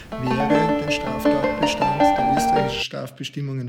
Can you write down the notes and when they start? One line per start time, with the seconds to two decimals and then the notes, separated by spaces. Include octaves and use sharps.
0.12 A3
0.27 A3 A5
0.40 F#5
0.50 D4 A4
0.69 D4
0.88 D4
1.07 A3
1.25 D4 A4
1.43 A3 C5
1.62 D4 A#5
1.81 G3 A5
2.00 D4 G5
2.18 A#3 G5
2.37 A#3 G5
2.56 G3 A#4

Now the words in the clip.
wäre, den Straftatbestand der österreichischen Strafbestimmungen